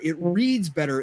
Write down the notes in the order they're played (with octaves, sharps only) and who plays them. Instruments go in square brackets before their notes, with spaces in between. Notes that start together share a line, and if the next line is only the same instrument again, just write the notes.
[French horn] F3